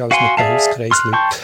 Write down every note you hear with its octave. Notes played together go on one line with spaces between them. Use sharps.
F#4 F5 F#5 G#5 C6
G#4 D5 E5 F5 A5
C6 F6 F#6
G5 A5 C6 C#6 G6